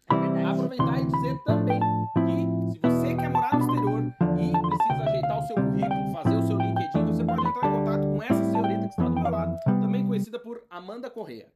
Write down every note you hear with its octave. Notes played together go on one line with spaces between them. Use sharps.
C3 E3 G3 C4 E4 B5
D2 C3 E3 C6
B5
A2 F3 A3 D4
G5
A5
A2 F3 C4 E4
E2 B2 B3 E4
G5
A5
C2 B2 B3 D4 A5
B5
C6
B5
G5
E2 D3 F3
A5
C6
B5
A5
D2 C3 G5
E5
F5
D2 C3 G3
F5
G5
A2 F3 C4 E4
G5
G5
F2 E3 A3 D4
F5
C6
B5
D2 D3 G3 A5
A2 G3 C4 E4
A5
G5
F2 E3 B3
G5
F5
E5
C3 G3 B3